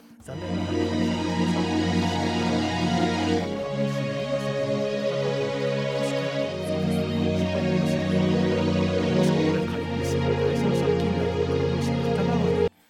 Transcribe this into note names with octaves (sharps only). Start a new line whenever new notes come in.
F#2 F3 A#3 D#4 B5
A#5
G#5
F#5
F5
A#4
C#3 G#3 C#4 C#5
D#5
C#5
B4
C#5
D#5
F#2 D#3 F#3 A#3 D#4 D#5
C#5
B4
A#4
G#4
F2 C#3 F3 A#3 A#4
G#4
A#4
G#4